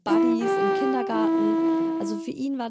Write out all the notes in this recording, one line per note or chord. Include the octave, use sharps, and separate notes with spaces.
E4
G4
E4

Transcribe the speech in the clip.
Buddies im Kindergarten. Also für ihn war